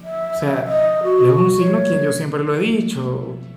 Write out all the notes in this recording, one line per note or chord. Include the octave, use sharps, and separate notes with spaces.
E5
D#5
F#4
F#4
C#5